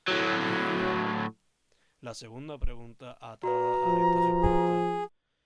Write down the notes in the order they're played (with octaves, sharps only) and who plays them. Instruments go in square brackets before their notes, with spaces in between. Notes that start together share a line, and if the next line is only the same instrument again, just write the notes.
[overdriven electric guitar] A2 F#3
[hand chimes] F#4 B4 [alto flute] A#5
[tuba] F3
[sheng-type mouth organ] G#4